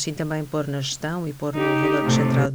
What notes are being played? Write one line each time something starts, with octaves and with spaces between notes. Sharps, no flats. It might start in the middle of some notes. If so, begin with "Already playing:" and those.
D#4 G4
A2 C3 A3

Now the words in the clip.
sim também pôr na gestão e pôr no valor acrescentado